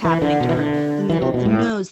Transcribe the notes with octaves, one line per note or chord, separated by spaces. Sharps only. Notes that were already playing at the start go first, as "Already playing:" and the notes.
E3
D3
B2
E3
D3
E3
C3
B2
A2